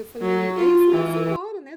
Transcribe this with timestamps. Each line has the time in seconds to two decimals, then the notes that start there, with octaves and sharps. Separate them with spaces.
0.22 F#3
0.57 F4
0.91 E3